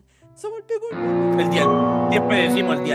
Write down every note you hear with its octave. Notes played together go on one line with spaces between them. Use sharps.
F2 A#2
B3 G#4 C#6
F#3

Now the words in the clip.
somos el pico del mundo. El día, siempre decimos el día